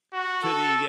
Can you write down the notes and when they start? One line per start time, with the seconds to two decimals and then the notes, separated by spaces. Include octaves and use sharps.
0.13 F#4
0.43 A4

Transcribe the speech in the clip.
to the